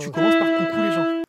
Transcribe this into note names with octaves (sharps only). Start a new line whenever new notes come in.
E4
E4
E4